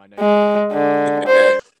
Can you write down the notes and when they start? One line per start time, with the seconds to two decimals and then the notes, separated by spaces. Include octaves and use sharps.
0.20 G#3
0.73 D3
1.27 C5